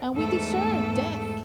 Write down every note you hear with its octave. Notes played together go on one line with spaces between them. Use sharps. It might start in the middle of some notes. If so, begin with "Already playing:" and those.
E2 G#2 A3 A4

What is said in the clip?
and we deserve death.